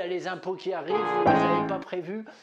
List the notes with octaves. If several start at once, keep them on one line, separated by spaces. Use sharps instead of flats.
A#2 D3 G#4
A1 G#2 G#3 G5